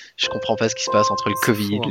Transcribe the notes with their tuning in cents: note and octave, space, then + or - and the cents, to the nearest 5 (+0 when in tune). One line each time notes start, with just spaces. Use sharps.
C5 -5
C5 +5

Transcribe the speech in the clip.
Je comprends pas ce qui se passe entre le Covid, fou, hein.